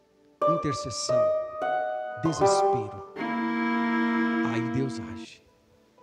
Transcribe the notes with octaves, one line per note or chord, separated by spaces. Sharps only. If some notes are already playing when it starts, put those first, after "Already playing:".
D5
D#5
F#5
C6
G3
A#3 E4